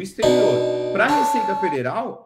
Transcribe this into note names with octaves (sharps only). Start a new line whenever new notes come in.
B2 D4 D#4
C#4 A5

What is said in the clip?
exterior. Para a Receita Federal,